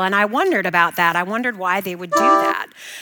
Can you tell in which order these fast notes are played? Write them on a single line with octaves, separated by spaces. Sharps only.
D5 E4 G4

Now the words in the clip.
And I wondered about that. I wondered why they would do that.